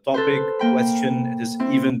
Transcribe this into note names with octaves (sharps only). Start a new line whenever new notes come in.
A4 B4 C5
A#3 G5 B5
C4 E4